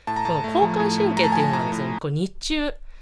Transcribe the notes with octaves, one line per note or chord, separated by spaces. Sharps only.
A2 A5
A#5
A2 A5
A3
F3
A2
A2
A3 A#5
A5
F3 G#5
A5
A2 A#5
A2